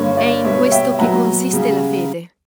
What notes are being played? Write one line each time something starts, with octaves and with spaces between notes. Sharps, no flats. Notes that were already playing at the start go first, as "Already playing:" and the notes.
Already playing: G2 D3 A#3 C#5
D5
B2 G3 B3 C#5 E5
E5 G5
A#2 F#3 B3 F#5 A#5
C#3 G3